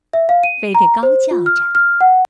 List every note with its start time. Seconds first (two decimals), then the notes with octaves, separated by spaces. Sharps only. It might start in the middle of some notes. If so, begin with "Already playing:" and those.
0.13 E5
0.29 F5
0.43 D#7
0.75 A#5
1.03 C5
1.31 F4
1.46 F6
1.75 F6
2.01 F#5